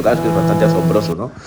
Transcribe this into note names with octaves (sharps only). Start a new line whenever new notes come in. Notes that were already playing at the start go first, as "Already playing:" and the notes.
E3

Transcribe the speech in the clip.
Claro, es que es bastante asombroso, ¿no?